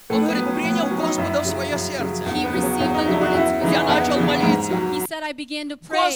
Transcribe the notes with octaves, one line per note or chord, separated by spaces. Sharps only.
A2 A4
B3
F#3
C#4
A2 B3
C#4
F#3
D#4
F#2 E4
C#3 F#3
F#2
C#3 F#3
E2
B3
C#3 F#3
C#4
E2 C#4
D#4
C#3 F#3 E4
F#4
E2 E4
C#3 E3 D#4
E2 B3
C#3 E3
G#2
F#3